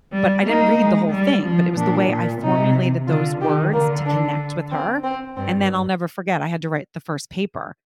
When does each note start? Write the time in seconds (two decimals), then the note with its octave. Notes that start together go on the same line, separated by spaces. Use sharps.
0.13 G3
0.46 A#3 D#4
0.79 G#3
1.12 G3
1.44 F3
1.77 A#2 D4
2.09 A#2
2.42 C3 D#4
3.07 D3 F4
3.41 D#3 G4
3.73 D3 A#3
4.06 D4
4.72 C4
5.04 C4
5.37 G2 C4